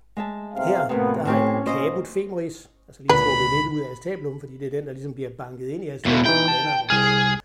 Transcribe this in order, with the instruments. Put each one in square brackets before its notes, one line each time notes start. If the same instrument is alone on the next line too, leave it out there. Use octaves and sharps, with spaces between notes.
[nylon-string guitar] G#3 E5 A5
[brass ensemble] B1 C3 F5
[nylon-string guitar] A2 C3 [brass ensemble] A#3 B3
[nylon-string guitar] A2 C4 G4 [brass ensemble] C#4
[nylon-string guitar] A#2 C5 D#5
[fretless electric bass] C#2 A#2 D3 [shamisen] B4 [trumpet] B5
[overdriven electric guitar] E2 B2
[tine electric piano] E3 D#4 E4 [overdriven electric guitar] G5
[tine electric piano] A5
[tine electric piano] C2 F6 [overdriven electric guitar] G#4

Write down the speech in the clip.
her, der har jeg jo caput femoris, altså lige trukket lidt ud af acetabulum, fordi det er den, der ligesom bliver banket ind i acetabulum og danner vores,